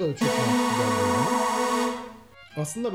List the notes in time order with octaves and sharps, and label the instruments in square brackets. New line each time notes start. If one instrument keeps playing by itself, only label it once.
[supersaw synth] A3 B3 B4 A#5 C#6